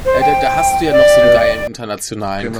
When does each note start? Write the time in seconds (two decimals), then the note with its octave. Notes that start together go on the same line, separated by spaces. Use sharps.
0.06 C5
0.21 G5
0.92 D5